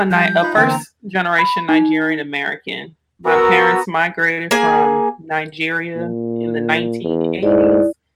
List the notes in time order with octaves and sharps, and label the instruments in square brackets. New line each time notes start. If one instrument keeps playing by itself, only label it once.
[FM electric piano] F3 G3 [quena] G6
[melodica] D#4 [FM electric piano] F4 B5 F#6
[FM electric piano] D3 E3 A#3 [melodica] C4 [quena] G5
[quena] A#5
[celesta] B5
D#4
[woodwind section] B3 A#5 [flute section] F#4 E6 [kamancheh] A#4
[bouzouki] A#3 G#4 G#5
[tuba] A#2
E2
[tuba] G#2 [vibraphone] E4 D5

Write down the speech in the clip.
a, a first generation nigerian american my parents migrated from Nigeria in the 1980s,